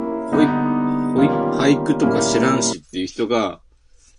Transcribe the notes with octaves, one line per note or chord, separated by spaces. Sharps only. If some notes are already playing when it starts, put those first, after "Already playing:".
Already playing: A#3 C#4 E4 G4
D3 G3 B3 D#4 G4
D#3 G3 A#3 C#4 F4
A#2 G3 A#3 C#4 E4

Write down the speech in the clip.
ほい、ほい、俳句とか知らんしっていう人が